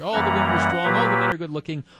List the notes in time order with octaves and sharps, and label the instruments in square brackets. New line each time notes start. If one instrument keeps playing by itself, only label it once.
[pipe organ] F#2 E3 G3 A#3 F#5 A#5
F#5 A#5
A#2 F#3 A#3 G4 B4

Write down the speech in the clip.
All the women are strong. All the men are good looking.